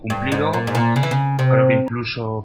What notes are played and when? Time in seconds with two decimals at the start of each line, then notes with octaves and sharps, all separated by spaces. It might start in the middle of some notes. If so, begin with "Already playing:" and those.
0.10 G2
0.32 G#2
0.53 A#2
0.67 G#2
0.75 A#2
0.96 C#3
1.03 E3
1.11 C#3
1.39 C3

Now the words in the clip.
cumplido. Creo que incluso